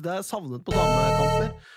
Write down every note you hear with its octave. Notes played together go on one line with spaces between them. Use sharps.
D#1 A4 D#5 A5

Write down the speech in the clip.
Det er savnet på damekamper.